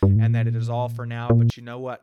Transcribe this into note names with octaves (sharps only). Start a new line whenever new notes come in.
G2
A2
A#2
A#2